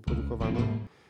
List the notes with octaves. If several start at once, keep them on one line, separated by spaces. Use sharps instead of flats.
C#2
D#1 F2 B2 C4
G#2 G3 A#3